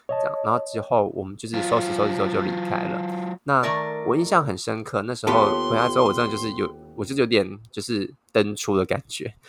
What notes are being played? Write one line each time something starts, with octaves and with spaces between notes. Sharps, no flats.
C#5 D#5 A5
F#3 F4
D#3 A3 A#4 D5
D#2 B3 F4 G4 A4 B4 C6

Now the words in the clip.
这样。然后之后我们就是收拾收拾之后就离开了。”那我印象很深刻，那时候回来之后，我真的就是有，我就有点就是登出的感觉。